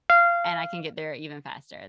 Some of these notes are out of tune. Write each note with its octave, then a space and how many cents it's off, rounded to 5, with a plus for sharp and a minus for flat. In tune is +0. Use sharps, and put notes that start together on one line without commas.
F5 -20